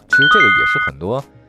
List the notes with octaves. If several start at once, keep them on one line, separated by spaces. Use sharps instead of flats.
F#6
G7
D#6
C7